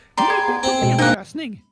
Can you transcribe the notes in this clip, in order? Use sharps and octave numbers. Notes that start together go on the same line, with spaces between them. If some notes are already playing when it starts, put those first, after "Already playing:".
G4 D5 A#5 C6
G#4 G#5 B5 G#6
B3
C4
B2 G#3
G#2 A#3 D4 D#4 F#6